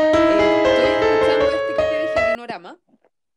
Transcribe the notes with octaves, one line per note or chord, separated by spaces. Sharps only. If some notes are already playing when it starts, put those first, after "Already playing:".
Already playing: D#4
E4
G#4
C5
G#4
A4
C5
C#5
D#5
E5